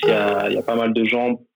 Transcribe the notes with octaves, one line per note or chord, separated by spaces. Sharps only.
G#4 A#4 F5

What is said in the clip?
Il y, a, il y a pas mal de gens,